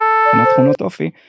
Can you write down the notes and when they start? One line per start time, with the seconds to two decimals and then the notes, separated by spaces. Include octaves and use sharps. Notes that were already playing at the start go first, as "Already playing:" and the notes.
Already playing: A4
0.25 D5
0.45 C5